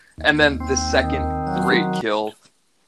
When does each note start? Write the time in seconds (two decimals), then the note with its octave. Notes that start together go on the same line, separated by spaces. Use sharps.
0.18 D#2
0.60 C4
1.04 D#3
1.47 F#3